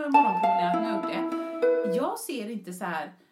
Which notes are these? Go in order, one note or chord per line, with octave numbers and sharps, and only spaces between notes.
A5
F5
E4
E4
E4
B4